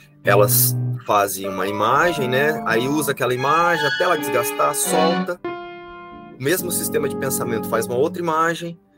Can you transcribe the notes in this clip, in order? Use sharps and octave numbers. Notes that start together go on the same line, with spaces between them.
B2 B3 D#4 G4
D5
B5
E4
F5
A3
C#6
E3
G#5
A5 F#6 G#6
D4 G#4
F#3 C#4 F#4 B4 D5 F#5
F4
F#1 G#2 F#3 G#4